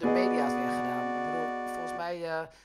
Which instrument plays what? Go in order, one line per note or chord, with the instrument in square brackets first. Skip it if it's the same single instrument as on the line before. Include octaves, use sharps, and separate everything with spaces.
[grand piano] B3 G#4 D#5 [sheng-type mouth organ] F#4 D5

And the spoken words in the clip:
de media het weer gedaan. Ik bedoel, volgens mij